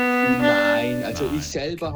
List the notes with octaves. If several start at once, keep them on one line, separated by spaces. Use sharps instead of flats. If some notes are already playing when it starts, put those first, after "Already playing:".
Already playing: B3
D4